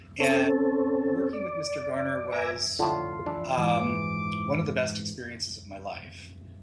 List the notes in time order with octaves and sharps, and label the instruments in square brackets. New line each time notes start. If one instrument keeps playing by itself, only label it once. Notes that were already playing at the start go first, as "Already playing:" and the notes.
[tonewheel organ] C4 C#4 A4
D5
B4 E5 G#5 A#5 D6
[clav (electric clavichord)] A2 D3 [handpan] F4
[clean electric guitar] E3 E4 [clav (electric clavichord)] D4
[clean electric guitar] G#2 [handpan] E3 [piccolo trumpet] D6